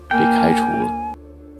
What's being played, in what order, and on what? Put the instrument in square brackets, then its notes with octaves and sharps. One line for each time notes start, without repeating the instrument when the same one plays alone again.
[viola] A#3 [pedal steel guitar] G5 [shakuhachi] G#5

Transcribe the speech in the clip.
被开除了。